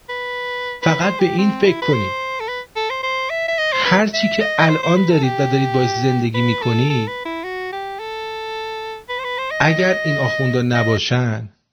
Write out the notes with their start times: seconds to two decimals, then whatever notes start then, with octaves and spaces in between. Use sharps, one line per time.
0.09 B4
0.83 B4
1.01 C5
1.20 G4
1.38 C4
1.66 E4
1.82 B4
1.93 C5
2.40 A4
2.48 B4
2.76 A4
2.90 C5
3.03 C5
3.30 E5
3.48 E5
3.58 D#5
3.73 C5
3.85 B4
4.13 E5
4.41 D#5
4.60 D#5
4.69 C5
4.83 C5
4.96 B4
5.10 A4
5.24 G4
6.34 B4
6.62 A4
6.90 A4
7.08 B4
7.26 E4
7.44 F#4
7.73 G4
8.00 A4
9.09 B4
9.19 C5
9.24 B4
9.38 C5
9.51 D#5
10.75 D#5